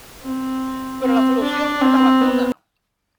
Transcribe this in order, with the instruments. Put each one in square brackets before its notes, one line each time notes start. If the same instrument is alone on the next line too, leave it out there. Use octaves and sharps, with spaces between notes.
[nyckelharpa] C4
C4
D4
C4
B3